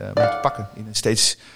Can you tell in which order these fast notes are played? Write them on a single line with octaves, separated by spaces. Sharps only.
D5 F#5 F5